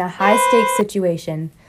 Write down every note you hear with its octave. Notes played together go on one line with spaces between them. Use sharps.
B4 C5